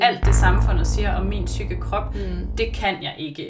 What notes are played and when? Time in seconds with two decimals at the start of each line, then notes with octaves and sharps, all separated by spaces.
0.23 G#1 C#2 A2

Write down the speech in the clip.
alt det samfundet siger om min tykke krop, mm. det kan jeg ikke.